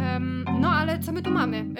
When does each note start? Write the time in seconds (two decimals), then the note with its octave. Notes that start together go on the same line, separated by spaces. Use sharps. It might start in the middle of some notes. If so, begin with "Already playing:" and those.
Already playing: F#2 D3 F3 G#3 C4
0.46 F#2 C#3 F#3 A3 C4
1.25 D3 G3 C4 D#4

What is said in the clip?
no ale co my tu mamy?